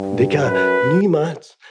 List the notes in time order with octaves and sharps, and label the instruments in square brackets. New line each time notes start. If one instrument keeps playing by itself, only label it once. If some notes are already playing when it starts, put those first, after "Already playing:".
Already playing: [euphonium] G2
[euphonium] F#2 [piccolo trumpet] B4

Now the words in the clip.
Digga, niemals.